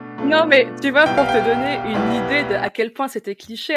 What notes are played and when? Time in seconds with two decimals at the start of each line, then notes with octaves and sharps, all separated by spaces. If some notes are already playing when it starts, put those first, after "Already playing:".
Already playing: B2 A3 D4
0.18 B2 A3 D4 F4
1.06 C2 B2 G3 B3 E4 G5
1.17 F5
1.29 G5
1.94 C2 B2 G3 B3 E4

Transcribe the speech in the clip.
Non, mais tu vois, pour te donner une idée de à quel point c'était cliché,